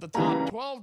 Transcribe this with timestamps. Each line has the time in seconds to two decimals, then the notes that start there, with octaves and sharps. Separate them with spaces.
0.14 C#3 E3 G3 A#3 A#5